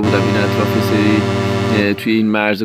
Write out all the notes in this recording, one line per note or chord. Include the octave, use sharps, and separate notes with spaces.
G2 A#2 G3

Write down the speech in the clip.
بودم. این اطراف یه سری توی این مرز